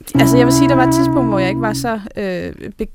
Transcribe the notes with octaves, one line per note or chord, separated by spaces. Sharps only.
C#2 C3 C#4 E4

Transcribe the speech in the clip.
Altså, jeg vil sige, der var et tidspunkt, hvor jeg ikke var så øh, be,